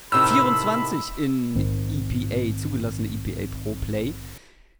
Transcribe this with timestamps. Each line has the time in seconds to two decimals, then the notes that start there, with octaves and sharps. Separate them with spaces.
0.12 A2 C3 D#3 B5 E6
1.55 A#1 G#2 D#3 C4